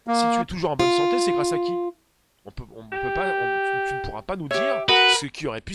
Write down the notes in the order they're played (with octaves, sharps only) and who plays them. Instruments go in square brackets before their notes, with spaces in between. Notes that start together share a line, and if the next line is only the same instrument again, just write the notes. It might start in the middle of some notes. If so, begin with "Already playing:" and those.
[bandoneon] A#3
[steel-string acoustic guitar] F4
[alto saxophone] G4
[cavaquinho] G4 E5 [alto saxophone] C#5
[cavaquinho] F#4 F#5 D#6 [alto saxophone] A#4 [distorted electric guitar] B4